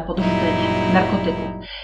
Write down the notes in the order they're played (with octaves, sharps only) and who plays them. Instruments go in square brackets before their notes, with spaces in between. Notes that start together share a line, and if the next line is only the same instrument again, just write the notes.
[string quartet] F#2 A#2 F#3 G3 D#4 E4